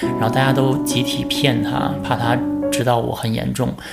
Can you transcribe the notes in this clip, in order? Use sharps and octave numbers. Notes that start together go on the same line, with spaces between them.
B2 G3 C#4 E4
D4
C#4
D4
G2 D3 F#3 C#4
D4
C#5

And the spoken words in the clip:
然后大家都集体骗她，怕她知道我很严重，